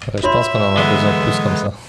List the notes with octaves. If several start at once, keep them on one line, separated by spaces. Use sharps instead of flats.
F4 C#5 E5 C6
D3 E3 F#3 G#3 B3